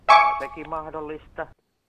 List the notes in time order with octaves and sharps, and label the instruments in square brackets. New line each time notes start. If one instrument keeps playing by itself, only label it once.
[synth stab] E5 G#5 C#6 D6